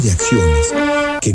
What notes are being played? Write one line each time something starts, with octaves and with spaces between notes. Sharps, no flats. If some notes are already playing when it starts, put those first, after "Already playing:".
A#4
D4